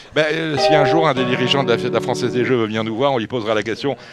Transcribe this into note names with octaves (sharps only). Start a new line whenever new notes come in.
G4 D#5
D3 F#3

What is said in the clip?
Ben, euh, si un jour un des dirigeants de la, de la Française des Jeux veut venir nous voir, on lui posera la question.